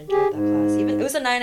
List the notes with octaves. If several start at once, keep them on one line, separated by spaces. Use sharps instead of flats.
G4 G#4
G#2